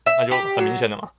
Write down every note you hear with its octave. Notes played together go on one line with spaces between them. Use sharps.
E5
G4
F#3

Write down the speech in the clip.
那就很明显的嘛。